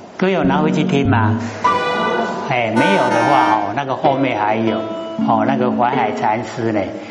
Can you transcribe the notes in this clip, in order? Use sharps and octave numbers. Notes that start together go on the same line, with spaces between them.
F#3 A#3
G#2
B4 B5 D6
D4 D#4 B4
D#4 F5 G5 A5
E4 F#4 G4 B4 C5 D5
E4
A3 C#4
A#3 C4 F#4 G#4 A4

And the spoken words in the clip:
各位有拿回去听吗？哎，没有的话哦，那个后面还有哦，那个淮海禅师呢，